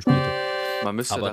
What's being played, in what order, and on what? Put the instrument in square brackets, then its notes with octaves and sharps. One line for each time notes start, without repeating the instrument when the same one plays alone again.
[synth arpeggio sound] C#3 B3 [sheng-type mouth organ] G4 C5 D5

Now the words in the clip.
spielte. Man müsste aber